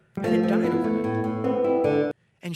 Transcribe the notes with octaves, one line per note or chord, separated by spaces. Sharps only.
G3
F3 A3
F3 A3
B3 E4
A3
A2
A2
B3 C4
G3 E4
D3 D4